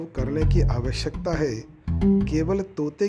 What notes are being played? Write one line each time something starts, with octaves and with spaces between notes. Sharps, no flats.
A2
F1
A2
A1
F3
D#3
E2
G3
B1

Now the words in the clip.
करने की आवश्यकता है। केवल तोते